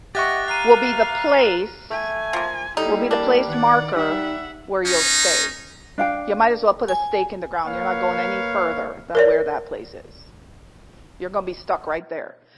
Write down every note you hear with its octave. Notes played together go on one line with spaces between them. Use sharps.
G4 D#5 E5 F#5 C#6 F#6 A6
F5 A#5 F#6 D#7
A3 G#5
F3 A#3
G3 A#3 D#4 E4 A4
D4 A#4
D#3 D5 F#5
G3 D#4 E5 F#5
C#4 D#4
D4 F5 G5
G#5
A#3 B4 C#5 F5
A#4 C#5 D5